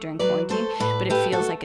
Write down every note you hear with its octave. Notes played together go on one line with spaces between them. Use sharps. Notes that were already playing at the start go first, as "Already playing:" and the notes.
Already playing: A3
F#3 B4 D5
A3 A4 C5
A2 B4 D5
A3 G4 B4
F#4 A4
A3